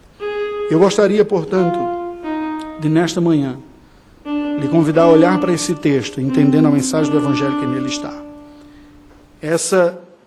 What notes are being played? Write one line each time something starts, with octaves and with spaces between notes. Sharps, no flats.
G#4
F4
D#4
D4
D4
C4
D4